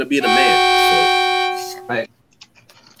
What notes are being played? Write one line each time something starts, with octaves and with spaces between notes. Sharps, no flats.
F#4 G5